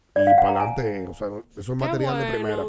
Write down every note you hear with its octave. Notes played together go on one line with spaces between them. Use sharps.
D5
F5
F#5
A#5
G#5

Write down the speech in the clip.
Y para adelante, o sea, eso es Qué material de primera.